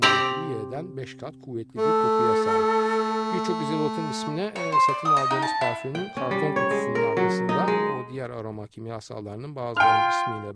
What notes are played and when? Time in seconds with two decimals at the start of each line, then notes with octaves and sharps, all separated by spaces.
0.02 C3 C4 G4 D5 A#5
1.77 A3 A4
4.56 C#5
4.72 C5
4.88 D5
5.05 D#6
5.17 D#5
5.31 D#4
5.42 A5
5.61 E4
5.95 G5
6.17 C#4
6.31 G3
6.56 C#5
6.71 G#3
6.95 A#4
7.17 F#3
7.49 D#4
7.68 G#3
9.77 F4 G5 F6